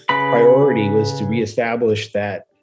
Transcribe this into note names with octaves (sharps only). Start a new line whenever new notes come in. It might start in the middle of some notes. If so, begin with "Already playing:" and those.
C#3 B4 B5